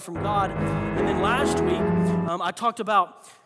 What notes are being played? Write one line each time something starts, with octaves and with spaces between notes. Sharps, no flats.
G#1 G#2 E3
G#1 G#2 E3
E1 E2 E3 G#3 E4
E1 E2 E3 G#3 E4
G2 F3 G#3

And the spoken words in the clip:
from God. And then last week, um, I talked about